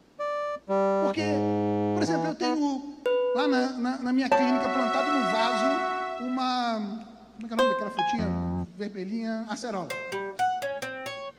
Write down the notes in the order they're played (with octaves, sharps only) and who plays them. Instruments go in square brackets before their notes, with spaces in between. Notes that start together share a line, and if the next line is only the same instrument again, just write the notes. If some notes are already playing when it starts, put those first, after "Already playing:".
[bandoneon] D5
G3
G#2
E3
B3
[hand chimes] B4
[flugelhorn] F#4 [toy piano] C#5 [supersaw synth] E5 [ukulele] A5
[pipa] C5
[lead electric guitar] G#5
F2
[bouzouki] C5
G3
F#5
C#4
C4
C#5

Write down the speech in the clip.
Porque, por exemplo, eu tenho lá na, na, na minha clínica plantado num vaso uma. Como é que é o nome daquela frutinha vermelhinha? Acerola.